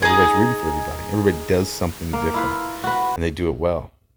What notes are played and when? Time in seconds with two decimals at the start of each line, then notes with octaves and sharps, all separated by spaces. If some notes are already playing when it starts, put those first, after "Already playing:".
0.02 D#4 G#4
2.13 A#3
2.34 E4 F4 B4
2.84 F#4 B4